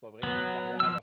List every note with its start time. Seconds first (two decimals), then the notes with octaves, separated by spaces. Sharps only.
0.23 F#3 B3
0.80 F3 E6